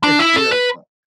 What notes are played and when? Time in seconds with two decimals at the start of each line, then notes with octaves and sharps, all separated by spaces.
0.03 D4
0.19 E4
0.36 A4
0.52 B4